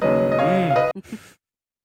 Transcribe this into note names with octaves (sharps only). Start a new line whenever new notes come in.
D#2 C#3 F#3 B4 D#5
D#5
C#5 F5
F5
B4 D#5